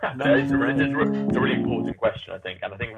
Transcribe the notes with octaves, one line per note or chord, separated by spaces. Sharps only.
C#3
C#3
C#3
G#3
A#1
A#1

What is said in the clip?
No, it's, a, it's, a, it's a really important question, I think, and I think